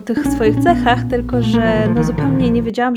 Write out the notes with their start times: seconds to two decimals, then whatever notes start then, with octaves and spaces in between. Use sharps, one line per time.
0.17 D4
0.24 A#1 C#4
0.46 A#2 D4
0.57 C#4
0.68 A#1 B3
0.89 A#2
1.10 A#1
1.33 A#2
1.43 A3
1.53 A#1 A#3
1.64 F3
1.75 A#2 E3
1.86 F3
1.96 A#1 D#3
2.18 A#2 D3
2.28 D#3
2.39 A#1 F3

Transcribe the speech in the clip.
tych swoich cechach, tylko że no zupełnie nie wiedziałam,